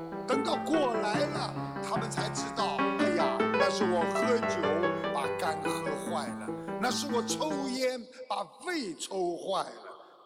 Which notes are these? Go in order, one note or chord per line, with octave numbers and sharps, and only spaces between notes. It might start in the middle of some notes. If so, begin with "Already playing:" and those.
Already playing: E3
G3
A2 A4
A2 G4
E3 F#4
G3 E4
C#2 D4
C#2
C#3
G3
C#2
C#2
C#3
G3
G3 C#4
A2 D4
G3 E4
A2 A4
B4
G3 C#5
A2
G3
E5
A2
G2 E5
G2 D5
E3 C#5
G3 D5
G2 B4
G2 G4
E3 B4
G3 C#5
A2
A2
E3
G3
A2
A2
E3
G3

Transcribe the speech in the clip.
等到果来了，他们才知道：哎呀，那是我喝酒把肝喝坏了，那是我抽烟把肺抽坏了。